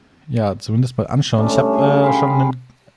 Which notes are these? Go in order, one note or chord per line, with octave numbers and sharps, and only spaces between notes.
G3 A3 C#4 D4
G#4 A#4 C#5 G#5
F5 G5 B5 C6